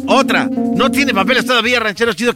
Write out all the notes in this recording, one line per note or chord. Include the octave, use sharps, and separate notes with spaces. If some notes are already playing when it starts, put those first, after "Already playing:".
Already playing: C4 C#4
A#3
C4
A#3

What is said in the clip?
Otra, no tiene papeles todavía, ranchero chido.